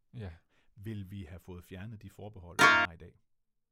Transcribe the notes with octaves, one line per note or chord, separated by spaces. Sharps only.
A#3 D#4 F4 A#4 E5 C#6